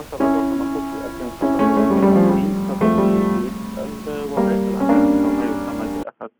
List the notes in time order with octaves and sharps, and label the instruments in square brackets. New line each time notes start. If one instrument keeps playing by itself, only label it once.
[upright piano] C#4 E4
C#4 E4
A3 C#4
A3 C#4
G3
G3
F3
G3
F3 A3
G3
G3 A#3
C#4
A#3 D4